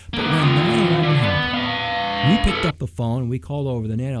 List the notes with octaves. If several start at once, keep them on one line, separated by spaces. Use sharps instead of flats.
A#3 B3
D#3 F4
D3
B3
B4 F5
A4 B4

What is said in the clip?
But when 9 11 happened, we picked up the phone and we called over the NATO.